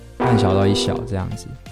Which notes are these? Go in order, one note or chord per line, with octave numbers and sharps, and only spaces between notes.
B3 F4 G4 A#4 B4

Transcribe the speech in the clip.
半小到一小这样子。